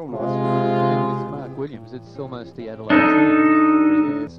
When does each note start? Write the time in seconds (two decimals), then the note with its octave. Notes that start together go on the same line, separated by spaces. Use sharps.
0.11 C3 G#3 F4
2.90 D4 D#4 A4